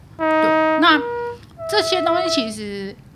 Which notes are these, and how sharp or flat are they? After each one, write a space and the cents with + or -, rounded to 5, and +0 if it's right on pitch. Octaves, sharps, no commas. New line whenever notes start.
D#4 +20
A#4 +40
E5 -15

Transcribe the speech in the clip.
对，那这些东西其实